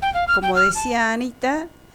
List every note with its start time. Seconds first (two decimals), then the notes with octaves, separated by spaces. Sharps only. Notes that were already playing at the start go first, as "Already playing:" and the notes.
0.02 G5
0.14 F5
0.27 F6
0.42 G5
0.55 F6
0.75 A5